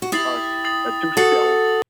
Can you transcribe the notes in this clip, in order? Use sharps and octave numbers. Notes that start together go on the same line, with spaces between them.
F#4
E4 G4 D#6 A6 C7 F#7
D#6 A6 C7 F#7
F#4 A4 D#6 A6 C7 F#7